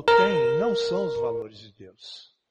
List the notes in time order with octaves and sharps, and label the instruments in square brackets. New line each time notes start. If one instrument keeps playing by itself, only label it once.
[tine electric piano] A#4